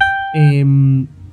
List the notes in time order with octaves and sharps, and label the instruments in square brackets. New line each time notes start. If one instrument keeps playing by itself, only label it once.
[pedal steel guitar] G5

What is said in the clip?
em,